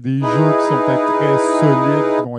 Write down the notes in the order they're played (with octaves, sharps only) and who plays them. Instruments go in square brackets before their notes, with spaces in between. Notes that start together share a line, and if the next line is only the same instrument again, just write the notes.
[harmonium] D#4 E4 G#4 B4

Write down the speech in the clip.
des jeux qui sont peut-être très solides, qui vont